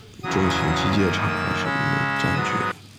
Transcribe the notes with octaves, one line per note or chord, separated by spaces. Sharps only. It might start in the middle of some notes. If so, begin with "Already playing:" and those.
E2 C#3 F#3 D#6
F#2 D#3 A#3
E6
C#3 G#3 C#4 E6
G#2 F#3 B3 D#6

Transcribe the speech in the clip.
重型机械厂啊什么的占据的，